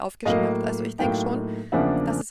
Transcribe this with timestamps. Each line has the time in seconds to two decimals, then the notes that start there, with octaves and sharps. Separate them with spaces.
0.25 A2 F#3 A#3 D#5 F5
0.99 A2 F#3 A#3 D#4 F5 G5
1.72 E2 C#3 F3 A#3 D4 E5 F#5